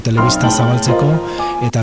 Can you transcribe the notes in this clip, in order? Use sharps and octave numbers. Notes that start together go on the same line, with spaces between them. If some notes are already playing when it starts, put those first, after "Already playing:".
B1 C4 G5 C6 F6
A2 C#3 G5 A5 F#7
F4 A#4 C5 D#5
G#5 D6